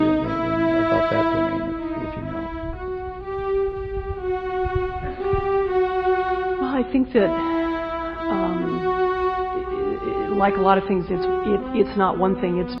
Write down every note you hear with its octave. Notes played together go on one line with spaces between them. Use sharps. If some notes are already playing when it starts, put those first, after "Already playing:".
Already playing: D#4
E4
D#4
E4
F#4
G4
G4
F#4
G4
F#4
E4
E4
F#4
G4
F#4
C4
B3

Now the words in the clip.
in, in about that domain, if, if you know. Well, I think that, um, like a lot of things, it's it, it's not one thing; it's